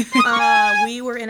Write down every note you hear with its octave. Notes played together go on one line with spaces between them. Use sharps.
C6
D#6
F#6
C#6
G#5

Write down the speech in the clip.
uh, we were in